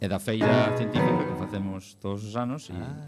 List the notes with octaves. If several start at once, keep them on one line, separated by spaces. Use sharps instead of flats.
B2 G#3 D#4
F2 D#3 F#3 B3